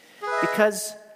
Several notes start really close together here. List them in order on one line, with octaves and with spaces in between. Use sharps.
G#4 B4 E5 D#5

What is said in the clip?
Because